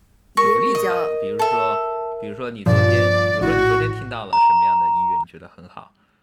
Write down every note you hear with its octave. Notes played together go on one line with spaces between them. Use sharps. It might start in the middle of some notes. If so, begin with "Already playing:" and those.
A#4 C#6
D#5
A4 E5
G2 A#2 F3 D5
A#1 A2 F#4
A#5